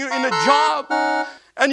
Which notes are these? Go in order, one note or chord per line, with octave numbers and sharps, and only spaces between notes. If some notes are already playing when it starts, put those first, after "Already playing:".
F5 A#5 C#6
A4 A#5 C6 E6 F#6
C#4 D#4 F#5 F6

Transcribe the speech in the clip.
you in a job and